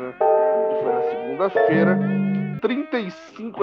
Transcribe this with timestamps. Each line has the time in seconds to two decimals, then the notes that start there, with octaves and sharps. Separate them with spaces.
0.20 G4 A4 D#5 G5 A5
0.87 A#4 F#5
1.55 A4 A#4 C#5 E5 F5 A6
1.72 D3 G3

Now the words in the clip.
né? Que foi na segunda-feira. 35